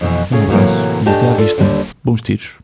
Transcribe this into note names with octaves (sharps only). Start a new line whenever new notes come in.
F2 B2 E3
C#3 A3 C#4 G#4
A2 C3 E3 F#3 A3 A#3
G#2 A3 D4 G4 D#5 A5
F4 A4 D5
D#2 D3 G3 D5